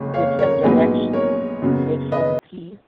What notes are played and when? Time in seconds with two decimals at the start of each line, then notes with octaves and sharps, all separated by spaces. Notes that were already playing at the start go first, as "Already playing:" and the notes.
Already playing: F#1 F2 C#3 G#3 C#4
0.14 C#5 F5
0.39 A#4 C#5
0.63 A#1 G#2 F#3 B3 D#4 G#4 B4
1.13 A#4 C#5
1.62 F#2 C#3 F#3 B3
2.12 B4 D#5